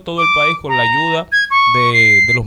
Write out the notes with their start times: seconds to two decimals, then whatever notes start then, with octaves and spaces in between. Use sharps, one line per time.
0.18 D6
0.69 A#5
1.32 G#6
1.51 C#6
1.93 C7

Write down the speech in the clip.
todo el país con la ayuda de, de los